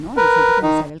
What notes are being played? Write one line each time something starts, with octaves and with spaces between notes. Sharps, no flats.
A#4 B4
D#3 D#4